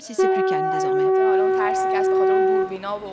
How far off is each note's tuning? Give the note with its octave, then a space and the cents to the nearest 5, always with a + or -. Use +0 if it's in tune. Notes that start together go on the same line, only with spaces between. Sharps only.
F#4 +40